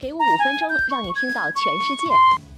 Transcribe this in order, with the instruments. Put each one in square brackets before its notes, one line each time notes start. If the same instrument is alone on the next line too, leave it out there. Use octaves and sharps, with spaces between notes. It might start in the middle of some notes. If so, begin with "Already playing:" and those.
[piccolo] A#5
G#5
G6
C#6
G#6
C#6
C6